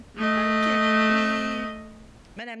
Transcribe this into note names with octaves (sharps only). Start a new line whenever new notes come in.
A3 D#5